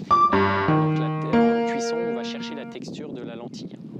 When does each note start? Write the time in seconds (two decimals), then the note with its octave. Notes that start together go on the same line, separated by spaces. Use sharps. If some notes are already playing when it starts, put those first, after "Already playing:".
0.11 D6
0.33 G2
0.68 D#3
1.33 A#3